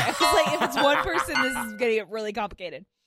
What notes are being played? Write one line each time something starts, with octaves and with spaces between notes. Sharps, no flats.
D#5 F5 A5 B5 C#6 D#6
C5 G6
F#6 C7 F7 F#7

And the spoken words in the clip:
I was like, if it's one person, this is gonna get really complicated.